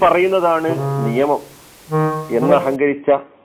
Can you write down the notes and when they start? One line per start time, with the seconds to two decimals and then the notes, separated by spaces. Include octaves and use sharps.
0.69 C3
0.75 C#3
1.90 D#3
2.42 D#3
2.47 F3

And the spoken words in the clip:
പറയുന്നതാണ് നിയമം എന്ന് അഹങ്കരിച്ച